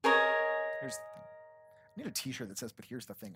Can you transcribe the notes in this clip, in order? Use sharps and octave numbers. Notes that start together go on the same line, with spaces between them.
G#4 A#4 C#5 D#5